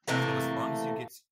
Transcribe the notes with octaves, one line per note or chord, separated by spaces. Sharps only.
C3 E3 A3 A#3